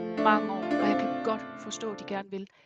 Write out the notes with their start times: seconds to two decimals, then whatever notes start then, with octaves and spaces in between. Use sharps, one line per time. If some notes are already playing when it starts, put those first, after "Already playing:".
Already playing: F3 A3
0.17 A3 D4
0.62 F4
0.71 D4
0.79 C4 F4